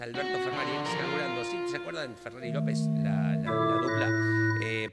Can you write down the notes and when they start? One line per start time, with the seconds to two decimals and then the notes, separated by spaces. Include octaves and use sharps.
0.15 F#4
0.53 D3 C6
0.86 F3 A#4
1.03 F4
2.41 D#3 A3
3.47 A#2 E4 A4 C#5 E5 D6
3.87 A2 E4 F#6 A#6